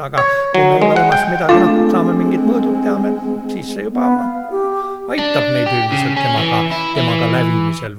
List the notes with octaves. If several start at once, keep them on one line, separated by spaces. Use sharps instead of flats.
C#5
F#3
G#3
F#5
G5
G#3 A3 C4 D4 F4 A4
B3
F5
G4
D4
G4
C#3
C#4
E3
E4
E3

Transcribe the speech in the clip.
aga kui me juba temast midagi noh, saame mingid mõõdud, teame, siis see juba noh, aitab meid üldiselt temaga, temaga lävimisel